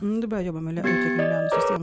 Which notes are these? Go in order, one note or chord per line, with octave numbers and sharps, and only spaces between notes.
B3 G4 G#6 A6 C#7
D5 D#5
G#4 A#4 B4 C#5 A#5 D6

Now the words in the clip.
Mm, då började jag jobba med mm. utveckling av lönesystem.